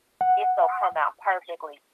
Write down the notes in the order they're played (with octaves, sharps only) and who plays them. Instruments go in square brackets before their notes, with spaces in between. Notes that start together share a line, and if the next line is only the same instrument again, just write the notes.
[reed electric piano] F#5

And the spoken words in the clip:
it'll come out perfectly.